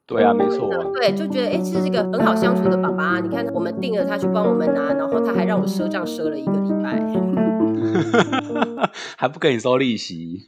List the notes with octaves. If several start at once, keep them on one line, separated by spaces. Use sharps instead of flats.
A#3
G4
G4
G4
G3
D4
F#3
F#3
F#3
A3
F#3
F#3
F#3
A2
C#4
A3
F#3
C#4
F#3
A#3
C#4
C#4
A#3
F#3
G3
D#4
A#3
D#4
G3
D#4
A3
F#3
A3
A2
A2
A2
D4
A#3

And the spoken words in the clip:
对啊，没错。对，就觉得哎，这是一个很好相处的爸爸。你看，我们定了他去帮我们拿，然后他还让我赊账赊了一个礼拜。还不跟你收利息？